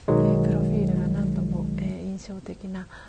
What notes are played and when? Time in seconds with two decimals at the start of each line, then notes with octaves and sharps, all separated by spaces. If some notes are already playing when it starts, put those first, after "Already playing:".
0.08 B1 D#3 F#3 G#3